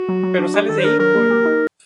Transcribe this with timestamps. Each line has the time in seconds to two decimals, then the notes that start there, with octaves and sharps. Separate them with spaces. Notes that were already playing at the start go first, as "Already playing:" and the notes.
Already playing: F#4
0.09 F#3
0.23 F#3
0.39 D4
0.54 D4 G4
0.69 D#3 A4
0.78 C5
0.85 D4 A#4
0.99 F#3 A#4
1.15 A#3
1.30 G4
1.45 D#4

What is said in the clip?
pero sales de ahí con